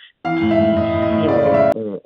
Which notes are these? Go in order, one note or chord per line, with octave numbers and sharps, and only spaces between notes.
E3 F5
A2
E5
A2
A2 D#5
A2
D#5
A2
C#3 D5
C#3
E5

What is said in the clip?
Puis si on,